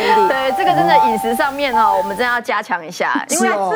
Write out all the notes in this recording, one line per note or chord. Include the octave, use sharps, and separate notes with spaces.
A5
G5
G5
G5
A5
G5
A5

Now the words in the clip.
以礼。对，这个真的饮食上面哦，我们真的要加强一下，因为